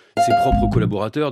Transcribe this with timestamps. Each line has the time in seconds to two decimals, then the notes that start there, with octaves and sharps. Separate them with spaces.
0.17 F5
0.30 F5
0.51 G#1 B3
0.73 A#1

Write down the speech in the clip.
ses propres collaborateurs.